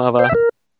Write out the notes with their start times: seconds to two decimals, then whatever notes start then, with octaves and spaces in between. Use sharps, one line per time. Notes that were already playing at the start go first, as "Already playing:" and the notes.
0.19 C5
0.24 G5
0.29 E5
0.35 A#4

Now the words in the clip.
Aber